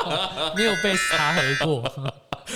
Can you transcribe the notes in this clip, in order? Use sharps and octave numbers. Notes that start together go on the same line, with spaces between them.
F#6 G#6 B6 C7 F7
F#6
E6 A6 A#6 C7 D7 D#7
E6 G6 G#6 B6 D7 F7
G6 G#6 C7 D#7